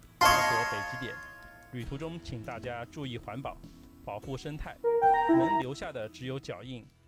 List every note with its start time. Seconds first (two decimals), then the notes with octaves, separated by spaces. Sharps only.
0.21 F4 C#5 D#5 A5 C6
4.84 A#4
5.02 G5
5.14 A#5
5.29 E4
5.42 A#5